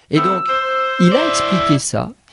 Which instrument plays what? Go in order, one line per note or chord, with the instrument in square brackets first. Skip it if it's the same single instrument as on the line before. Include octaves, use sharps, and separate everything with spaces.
[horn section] A3 B3 C4 [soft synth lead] E6
[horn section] C5
[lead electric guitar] E4 D5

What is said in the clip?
Et donc, il a expliqué ça,